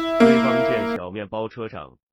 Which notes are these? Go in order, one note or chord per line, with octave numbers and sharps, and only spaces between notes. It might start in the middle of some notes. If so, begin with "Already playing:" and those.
Already playing: E4
A#3